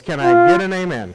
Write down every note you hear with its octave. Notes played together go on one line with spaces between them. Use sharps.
F4